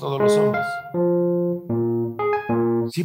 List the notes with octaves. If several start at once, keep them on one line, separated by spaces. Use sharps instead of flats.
G#3
F5
F3
A#2
G#4
G#5
A#2